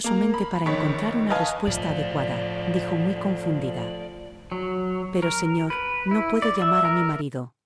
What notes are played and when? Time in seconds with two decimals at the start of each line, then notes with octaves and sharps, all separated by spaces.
0.04 A#3 A#5
0.34 B5
0.66 A#1 D#3 C#5 B6
1.30 B4 D#5 F5 G#5 A5
1.67 A2 F3 A3 D5
4.52 F#3
5.22 A#4
5.70 B4
6.11 E4
6.42 D5
6.62 E5
6.85 A#4